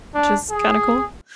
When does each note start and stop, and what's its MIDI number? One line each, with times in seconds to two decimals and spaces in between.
0.14 0.37 62
0.50 1.04 68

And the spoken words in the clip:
which is kind of cool.